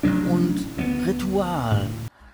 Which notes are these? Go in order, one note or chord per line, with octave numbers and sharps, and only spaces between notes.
A1 C3 F#3 D4
D2 A#3 B3
D2 A2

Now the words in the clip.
und Ritual.